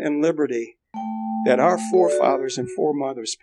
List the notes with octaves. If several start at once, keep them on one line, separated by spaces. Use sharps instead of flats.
A3 G5
A4 D5
F#4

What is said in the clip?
and liberty that our forefathers and foremothers